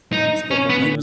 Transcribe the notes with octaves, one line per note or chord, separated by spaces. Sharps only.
D#4
C#4
B3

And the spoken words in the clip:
spoko. I fajnie.